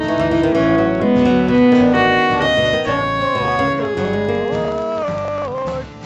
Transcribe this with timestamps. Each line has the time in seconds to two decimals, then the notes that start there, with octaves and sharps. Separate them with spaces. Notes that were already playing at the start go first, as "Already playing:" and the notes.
Already playing: D#4
0.08 E3
0.19 E3
0.31 E3
0.43 D#3
0.54 E3 C#4
0.78 F#3
1.01 G#3 B3
1.25 F#3
1.48 B2 B3
1.72 D#3
1.95 D#3 F#4
2.42 C#3 D#5
2.57 B2
2.73 D#3
2.88 C#3 C#5
3.35 B2
3.59 C#3
3.82 G#4
3.97 F#3
4.13 G#3
4.28 A#3